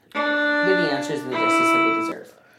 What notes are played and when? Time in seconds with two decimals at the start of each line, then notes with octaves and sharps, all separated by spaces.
0.15 D4
1.32 E4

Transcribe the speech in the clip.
get the answers and the justice that they deserve.